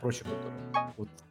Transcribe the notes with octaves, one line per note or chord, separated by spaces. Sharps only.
B2 A3 C#4
D#5 G#5 C#6